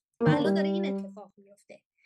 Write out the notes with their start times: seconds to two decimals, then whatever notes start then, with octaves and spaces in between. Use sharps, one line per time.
0.20 A#3
0.27 D#3
0.33 D4
0.39 A#3
0.45 G3